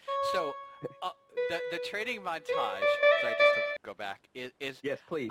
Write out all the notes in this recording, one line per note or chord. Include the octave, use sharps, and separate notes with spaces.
C#5
B4
B4
C#5
D5
D5
E5
D5